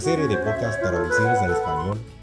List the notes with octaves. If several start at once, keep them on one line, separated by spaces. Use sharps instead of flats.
F#4
C#4
C5
E5
C#5
F4
A4
B4
F#5
A4
B5
C6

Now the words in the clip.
serie de podcasts traducidos al español